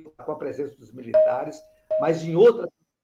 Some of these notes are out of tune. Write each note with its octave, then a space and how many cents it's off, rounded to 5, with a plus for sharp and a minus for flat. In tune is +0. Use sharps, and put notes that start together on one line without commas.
D#5 +5
D#5 +15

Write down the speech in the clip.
com a presença dos militares, mas em outra